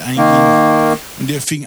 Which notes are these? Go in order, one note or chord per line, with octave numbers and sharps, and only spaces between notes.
D#3 A#3